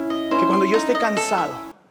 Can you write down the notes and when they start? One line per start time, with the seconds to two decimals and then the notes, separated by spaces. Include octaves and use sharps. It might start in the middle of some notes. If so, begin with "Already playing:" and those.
Already playing: C#4 E4
0.10 D#5
0.31 C#4 E4 C5
0.53 C6
0.74 D#4
0.95 D#5
1.17 A4
1.38 E5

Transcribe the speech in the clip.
que cuando yo esté cansado,